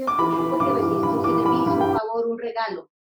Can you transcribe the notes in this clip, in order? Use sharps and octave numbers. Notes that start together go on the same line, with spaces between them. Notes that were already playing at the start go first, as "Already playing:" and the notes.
D6
E3 B5
E3
G2 D6
E3
G2 B5
E3 D6
E3 B5
G2 B5
G5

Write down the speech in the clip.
es porque recibiste un servicio, un favor, un regalo.